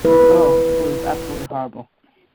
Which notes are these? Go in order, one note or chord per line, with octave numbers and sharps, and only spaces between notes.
E4 B4